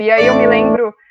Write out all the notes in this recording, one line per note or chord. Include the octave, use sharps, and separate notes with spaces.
A1 A2 A3 D4 D5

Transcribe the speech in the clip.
E aí eu me lembro